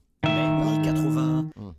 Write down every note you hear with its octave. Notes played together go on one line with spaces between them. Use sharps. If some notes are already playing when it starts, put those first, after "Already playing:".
D#3 E5